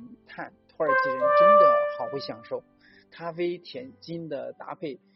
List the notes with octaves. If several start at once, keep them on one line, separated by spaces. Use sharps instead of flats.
C5
D5